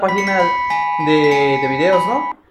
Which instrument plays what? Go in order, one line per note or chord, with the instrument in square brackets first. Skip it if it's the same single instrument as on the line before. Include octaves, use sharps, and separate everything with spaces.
[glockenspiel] B5 B6
C#7
B6
B5
G#5 B6
G#5
B6
G#5 C#7
G#5
B5